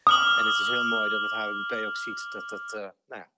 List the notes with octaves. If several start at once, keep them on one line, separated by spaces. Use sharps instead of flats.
D6 D#6 F6 F#7